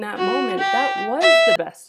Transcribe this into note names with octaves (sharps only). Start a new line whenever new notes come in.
F#4
G4
E5